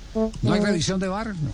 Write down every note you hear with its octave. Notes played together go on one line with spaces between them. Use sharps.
A3
G#3